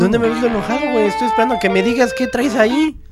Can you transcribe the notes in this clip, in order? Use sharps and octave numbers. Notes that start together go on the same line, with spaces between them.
D#3
C#2
D4
A4
F5
A#4
C5
C3
D#4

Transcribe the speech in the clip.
¿dónde me ves lo enojado, güey? Estoy esperando a que me digas qué traes ahí.